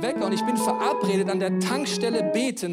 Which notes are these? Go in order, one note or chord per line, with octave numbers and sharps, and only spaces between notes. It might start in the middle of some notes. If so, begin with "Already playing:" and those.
Already playing: E4
A3
A4
B4
G#4
F#3
F#4
F#3
G#4
G#4
D#4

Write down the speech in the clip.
Wecker und ich bin verabredet an der Tankstelle beten